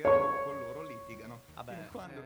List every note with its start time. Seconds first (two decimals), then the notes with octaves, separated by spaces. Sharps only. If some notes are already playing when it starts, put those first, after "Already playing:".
0.05 C#5 C#6